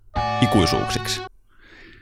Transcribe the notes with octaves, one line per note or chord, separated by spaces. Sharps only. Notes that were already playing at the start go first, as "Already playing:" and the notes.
A2 F#4 D5 G#5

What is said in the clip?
ikuisuuksiksi.